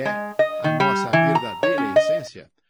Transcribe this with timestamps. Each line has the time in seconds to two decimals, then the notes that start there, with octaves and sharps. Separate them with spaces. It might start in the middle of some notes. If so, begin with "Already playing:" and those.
0.05 G#3
0.39 D#5
0.64 D#3
0.80 G3
1.13 E3
1.35 A#5
1.63 C#5
1.78 C#4
1.96 D#5